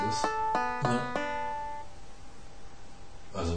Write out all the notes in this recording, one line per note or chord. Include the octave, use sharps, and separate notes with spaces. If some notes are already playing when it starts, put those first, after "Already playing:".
Already playing: D4
A4
B3
B3
D4